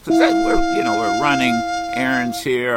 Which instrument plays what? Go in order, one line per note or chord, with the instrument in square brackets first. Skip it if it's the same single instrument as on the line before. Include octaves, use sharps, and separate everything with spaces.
[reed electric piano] E4 [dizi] F5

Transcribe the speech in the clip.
Because we're you know we're running errands here,